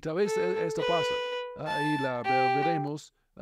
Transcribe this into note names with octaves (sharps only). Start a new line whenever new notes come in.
A4
B4
A5
G4